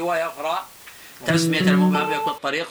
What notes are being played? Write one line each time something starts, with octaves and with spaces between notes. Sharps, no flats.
E3
F#3
A4